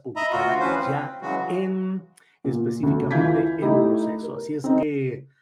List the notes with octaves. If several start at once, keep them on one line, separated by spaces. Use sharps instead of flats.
D#5 E5 A#5 B5
D2 F4 F#4
E3 F3 C#4 B4 C5
C4
C#3 E3 F#3 G#3 F#4
A#2
D2
E3 F4 F5 G6 G#6 B6
A3 D#4 E4 G4
A#4
C4 D#4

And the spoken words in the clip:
publicada ya en específicamente en proceso. Así es que